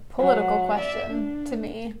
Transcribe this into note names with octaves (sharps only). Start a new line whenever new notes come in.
F#3 F#5
D5 E5
D4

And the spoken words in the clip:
political question to me.